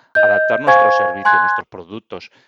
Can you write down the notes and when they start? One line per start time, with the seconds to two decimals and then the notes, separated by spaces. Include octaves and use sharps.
0.15 D#5 G6
0.67 C5 F5 G#5 C#6 G#6
1.25 G#5 C6 F#6 G#6